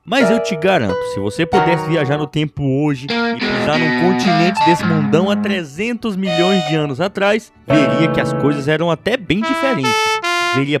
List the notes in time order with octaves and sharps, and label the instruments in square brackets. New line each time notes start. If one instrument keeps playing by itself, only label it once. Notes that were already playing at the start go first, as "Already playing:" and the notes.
[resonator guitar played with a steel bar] A#4 D5 E5 G#5
B4
D#3 F#3 C4 F#4 A#4 F#5
[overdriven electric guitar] A#3
B2 G#3
B2
G#3 F5
D#5 A5
B1 G#2
[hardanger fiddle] D#5 F#5
[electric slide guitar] C#3 A#3 C#4 [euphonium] E3 [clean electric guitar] A3 D#4 [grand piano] C#5 E5
[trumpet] E4
A4
F4